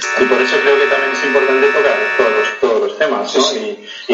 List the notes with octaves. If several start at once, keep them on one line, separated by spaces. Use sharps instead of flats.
F#4 G#4 A4 D5 A#5 E6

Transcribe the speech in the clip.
Y por eso creo que también es importante tocar todos los, todos los temas y,